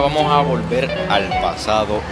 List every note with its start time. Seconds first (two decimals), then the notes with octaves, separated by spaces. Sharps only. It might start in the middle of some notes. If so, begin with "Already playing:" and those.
Already playing: D3
0.20 G4
0.26 E2 A4
0.61 E2
0.89 D5
0.96 F#3 C#5
1.14 D5
1.31 F#5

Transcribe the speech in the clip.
vamos a volver al pasado